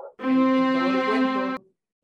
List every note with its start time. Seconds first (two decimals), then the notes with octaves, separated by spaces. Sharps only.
0.23 C4